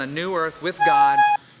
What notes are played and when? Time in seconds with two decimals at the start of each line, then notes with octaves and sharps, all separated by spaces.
0.81 G#5
1.17 G#5